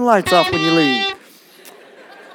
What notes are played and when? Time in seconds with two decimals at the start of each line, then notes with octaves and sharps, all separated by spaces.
0.27 F#4
0.53 G4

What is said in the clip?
the lights off when you leave.